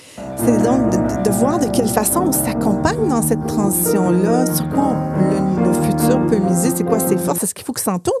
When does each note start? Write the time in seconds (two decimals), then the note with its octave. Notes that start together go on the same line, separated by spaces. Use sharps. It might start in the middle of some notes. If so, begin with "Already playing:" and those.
0.17 C2
0.39 A#2 A#3 D#4
0.60 C2
0.82 A#2 A#3 D#4
1.04 C2
1.25 A#2 G3
1.47 C2
1.68 A#2 G3
1.90 C2
2.11 C3 D#3 G3 A#3
2.33 C2
2.55 C3 D#3 G3 A#3
2.76 D#2
2.98 D#3 A#3 G4
3.19 D#2
3.41 D#3 A#3 G4
3.62 F3
3.84 D#4 A#4 D#5
4.06 F3
4.27 D#4 A#4 D#5
4.48 D#2
4.70 D#3 G3 C4 D#4
4.91 D#2
5.13 D#3 G3 C4 D#4
5.34 D#2
5.56 D#3 G3 A#3 F4
5.78 D#2
5.99 D#3 G3 A#3 F4
6.21 F3
6.42 C4 G4 C5 F5
6.64 F3
6.85 C4 G4 C5 F5
7.07 F3